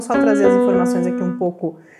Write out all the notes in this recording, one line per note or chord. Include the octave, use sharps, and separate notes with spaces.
C#4
B3
B3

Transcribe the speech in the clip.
só trazer as informações aqui um pouco